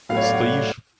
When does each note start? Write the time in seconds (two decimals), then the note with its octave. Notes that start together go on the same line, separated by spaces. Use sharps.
0.09 A2 F#3 A3 F5
0.17 C#5
0.22 D5
0.34 F#5